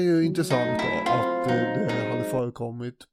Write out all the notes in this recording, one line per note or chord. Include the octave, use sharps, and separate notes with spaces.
F#3
D#4
A3
E4
C4 F4
F#3 D#4
G#3 D#4